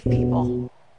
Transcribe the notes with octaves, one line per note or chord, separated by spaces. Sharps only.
B2